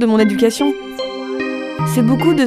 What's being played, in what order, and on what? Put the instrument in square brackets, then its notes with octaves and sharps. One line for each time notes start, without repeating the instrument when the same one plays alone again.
[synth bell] C4
G4
C5
D#4
D#3
F4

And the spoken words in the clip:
de mon éducation. C'est beaucoup de